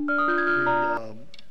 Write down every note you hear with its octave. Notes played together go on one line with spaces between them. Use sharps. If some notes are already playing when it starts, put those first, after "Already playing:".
Already playing: D4
D5 F6
D#6
F4 G6
G#6
F4 F6
D5 A#5